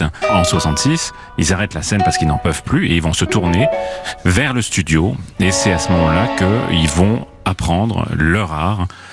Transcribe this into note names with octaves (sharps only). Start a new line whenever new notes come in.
G4 D#5 D#6
B4 D6
F#4
D#4 F#4
A#4 D5 A5
D5 E5
C#5 F#5 A5
A3 A#3 C#4 A4 A#4 D5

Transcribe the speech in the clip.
En 66, ils arrêtent la scène parce qu'ils n'en peuvent plus et ils vont se tourner vers le studio. Et c'est à ce moment-là qu'ils vont apprendre leur art